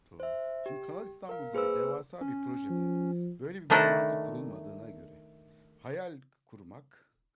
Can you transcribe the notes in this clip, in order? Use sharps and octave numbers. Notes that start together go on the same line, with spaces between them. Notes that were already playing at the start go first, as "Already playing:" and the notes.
C5 E5
G4
A#4 F5
A#3 G#4 B4 C5 E6
C#4
F3
D#3 A3 D4 E4 A4 A#5